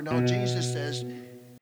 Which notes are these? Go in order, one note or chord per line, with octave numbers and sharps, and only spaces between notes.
B2